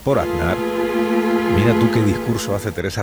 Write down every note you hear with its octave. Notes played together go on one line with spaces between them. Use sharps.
A3 A#3 F4 G#4 A4 B4